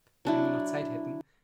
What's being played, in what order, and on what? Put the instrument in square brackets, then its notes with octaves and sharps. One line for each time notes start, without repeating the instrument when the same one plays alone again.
[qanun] F#3 D4 E4